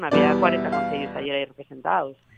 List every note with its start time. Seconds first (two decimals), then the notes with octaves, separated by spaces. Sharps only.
0.11 E2 B2 G3 B3 D5
0.43 E5
0.72 F5